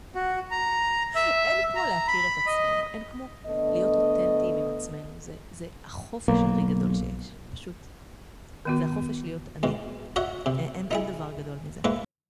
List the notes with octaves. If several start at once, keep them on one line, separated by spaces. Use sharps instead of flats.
F#4
A#5
E5
A#5
B5
D#5
D3 A3 B3 D#5
B1 A#3
D#3 B3 F#4
G#2 B2
F#4 C#5 D#5 E5 F#5
C3
D#4 E4 G#4
G#2 A#3 B4 E5